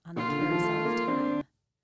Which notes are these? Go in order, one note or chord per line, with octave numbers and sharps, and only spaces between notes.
A#2 F4
D3
D#3
F3
A3
A3
A#3
C4 D4